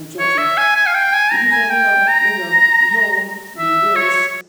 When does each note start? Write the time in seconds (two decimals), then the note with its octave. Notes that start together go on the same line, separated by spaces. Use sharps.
0.19 C#5
0.38 E5
0.57 G#5
0.76 G#5
0.87 F5
0.95 G5
1.13 G#5
1.32 A#5
1.51 G#5
1.70 G5
2.08 A#5
3.58 E5
3.96 C#5